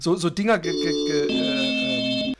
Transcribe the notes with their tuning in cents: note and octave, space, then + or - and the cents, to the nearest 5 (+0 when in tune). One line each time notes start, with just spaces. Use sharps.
D4 +0 F#4 -35 A4 +0
A3 +0 C4 +0 D#5 -5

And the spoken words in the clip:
So, so Dinger ge, ge, ge, äh, ähm,